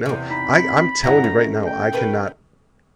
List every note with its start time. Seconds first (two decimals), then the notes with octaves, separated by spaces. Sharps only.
0.06 E2 C3
0.30 C4 D#4 A#5 B5
1.04 G2 C#3 C#4 E4 D#5 F#5 A#5
1.24 A3 C#4
1.67 G5
1.93 A3 A#4 B4